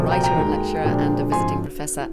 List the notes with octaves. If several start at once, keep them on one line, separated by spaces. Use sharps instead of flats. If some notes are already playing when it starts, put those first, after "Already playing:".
Already playing: C2 A#2 F3
G5 A#5
G5 A#5
D#2 D#3 G#3
A#2 F3 G#3 D4
G#2 F3 C4 G#5 C6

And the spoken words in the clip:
writer and lecturer and a visiting professor